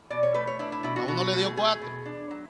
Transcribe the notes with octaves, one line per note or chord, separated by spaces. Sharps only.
B2 D5
C#5
A3 B4
C#5
D4 E4
E4
B2 E4
F#4
B2 F#4
F#4
A3 F#4
G#4
A3 G#4
B2
D4
F#3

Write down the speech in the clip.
A uno le dio cuatro.